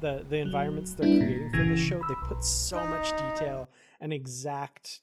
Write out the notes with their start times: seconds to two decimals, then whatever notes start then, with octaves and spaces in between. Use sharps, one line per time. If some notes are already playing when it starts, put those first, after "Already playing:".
0.45 F#3
1.02 G3 B3 D4 E4
1.21 A#2
1.53 G1 C#3 E3 G#6 A#6
2.01 B5 E6
2.22 B1
2.74 D#4